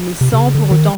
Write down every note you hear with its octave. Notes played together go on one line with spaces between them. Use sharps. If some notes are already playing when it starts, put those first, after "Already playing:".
C3
C3
C#3
D3
D#3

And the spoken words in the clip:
mais sans pour autant